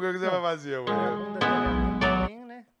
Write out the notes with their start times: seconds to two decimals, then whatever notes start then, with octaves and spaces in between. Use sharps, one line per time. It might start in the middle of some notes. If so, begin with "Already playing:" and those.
0.87 G#3
1.41 G#3 B3 E4
1.66 B1
2.01 F#3 D5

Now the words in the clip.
O que você vai fazer, Aí a ué? bunda dela e a minha não tem nem, né?